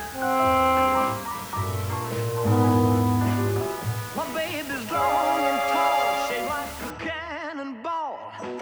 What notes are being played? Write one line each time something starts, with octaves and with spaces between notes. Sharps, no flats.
C4
A#2
G#2 B3
C#4 F4 G4
C#4 G#4 D5 F5